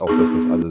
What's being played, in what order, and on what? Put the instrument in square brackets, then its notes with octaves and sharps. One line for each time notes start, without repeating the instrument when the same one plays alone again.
[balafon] B3 D#4 G#4